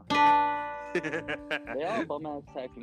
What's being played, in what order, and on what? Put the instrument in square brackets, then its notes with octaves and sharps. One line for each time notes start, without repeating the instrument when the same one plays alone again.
[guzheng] D4 B4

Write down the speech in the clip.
I forgot. they are bum ass tag team.